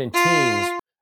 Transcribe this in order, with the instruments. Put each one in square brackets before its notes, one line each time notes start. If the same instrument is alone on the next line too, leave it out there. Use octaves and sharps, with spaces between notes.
[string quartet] F4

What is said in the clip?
and teens